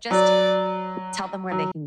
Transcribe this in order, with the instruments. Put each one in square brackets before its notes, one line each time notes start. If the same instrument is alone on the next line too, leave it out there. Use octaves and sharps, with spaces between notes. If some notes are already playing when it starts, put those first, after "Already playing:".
[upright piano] F#3 [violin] D5
[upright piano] F#3